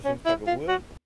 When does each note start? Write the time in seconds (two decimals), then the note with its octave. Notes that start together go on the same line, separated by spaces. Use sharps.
0.05 C#4
0.26 E4
0.47 F4
0.68 F#4